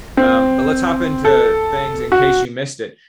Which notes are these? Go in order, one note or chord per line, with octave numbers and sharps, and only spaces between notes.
C4
A4
F#4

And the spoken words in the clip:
um, but let's hop into things in case you missed it.